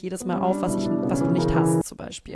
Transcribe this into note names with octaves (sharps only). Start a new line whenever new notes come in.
B3
G3 C#4
G3 D4
B2 E4
B2 D4
C#3 B3
C#4
E3 B3
C#3 A#4
E3